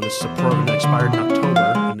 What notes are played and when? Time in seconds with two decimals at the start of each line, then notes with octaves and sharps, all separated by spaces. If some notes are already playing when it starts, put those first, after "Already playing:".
0.02 C5
0.21 E2
0.38 F3
0.51 D3
0.67 D5
0.83 D3
1.00 B2
1.13 E4
1.30 C#4
1.43 F3
1.56 F5
1.75 G#3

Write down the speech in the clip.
This is a program that expired in October, and,